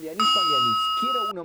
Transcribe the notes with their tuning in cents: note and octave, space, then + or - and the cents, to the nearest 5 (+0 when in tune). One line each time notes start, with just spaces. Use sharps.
E6 -45